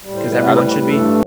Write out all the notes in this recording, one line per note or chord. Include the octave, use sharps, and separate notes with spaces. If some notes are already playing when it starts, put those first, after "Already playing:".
A2 G3
C5
B4
G2 E3 A3 A4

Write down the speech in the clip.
because yeah, everyone should be.